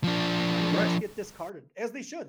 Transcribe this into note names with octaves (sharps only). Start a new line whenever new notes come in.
F3 D4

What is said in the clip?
Running backs right. get discarded as they should.